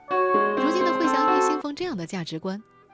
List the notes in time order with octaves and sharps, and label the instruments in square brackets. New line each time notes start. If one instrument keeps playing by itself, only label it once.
[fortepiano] F#4 [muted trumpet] C#5
[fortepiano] G#3
C4
C4
[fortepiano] C4 [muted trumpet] A4
[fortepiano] F#4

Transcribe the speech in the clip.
如今的惠祥义信奉这样的价值观，